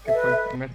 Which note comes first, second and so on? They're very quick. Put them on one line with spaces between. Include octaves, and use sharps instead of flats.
A4 E5 D#5 B4